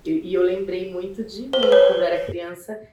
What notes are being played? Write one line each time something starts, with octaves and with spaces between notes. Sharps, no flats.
C5
B4
C#5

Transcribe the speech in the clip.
E, e eu lembrei muito de mim quando eu era criança.